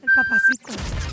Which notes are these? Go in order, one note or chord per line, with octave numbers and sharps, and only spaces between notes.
G6